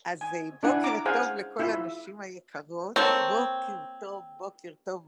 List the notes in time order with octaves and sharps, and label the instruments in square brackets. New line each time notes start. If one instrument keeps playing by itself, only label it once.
[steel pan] G#5
D4 E4 F#5 G#5
A#5 D6
G#4 C5 F5 F#5 G#5
E4 F4 E5
[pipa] A#3 A4 C#5 [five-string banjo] C4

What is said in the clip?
אז אה, בוקר טוב לכל הנשים היקרות, בוקר טוב, בוקר טוב,